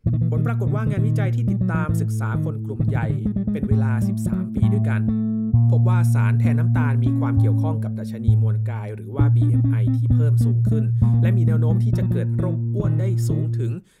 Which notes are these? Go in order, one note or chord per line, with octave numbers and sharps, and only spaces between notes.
A#2 E3
D#3
E3
D#3
D3
D3
A#2 D#3
G3
F#3
F3
A2 E3
D#3
A2 D3
D#3
D3
D#3
D3
G#3
G3
G#3
G#3
A2 A3
G3
F3
F#3
G#3
A2 G3
A3
A#2
A#2 A#3
B3
C#4
A2
A2
A#2 D4
D4
C4
C#4
C4
A#2 B3
A#3
G#3
A3
A#2 G#3
A#3
A3
G#3
G3
A#2 F3
F#3
F3
E3
E3
A#2 D#3
D#3